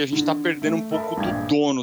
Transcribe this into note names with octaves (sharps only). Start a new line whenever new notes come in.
D3
A3
A4 A#4 E5 A5 B5
A#1 G2 G#3 G5 G#6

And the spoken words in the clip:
a gente está perdendo um pouco do dono